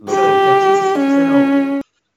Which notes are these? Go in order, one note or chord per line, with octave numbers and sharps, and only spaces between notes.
G4
C#4